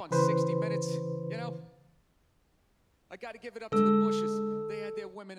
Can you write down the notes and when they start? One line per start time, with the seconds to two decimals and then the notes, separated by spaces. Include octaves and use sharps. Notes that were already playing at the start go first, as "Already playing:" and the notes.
0.11 C#3 E3 B4 C5
3.72 D3 G#3 A4 E6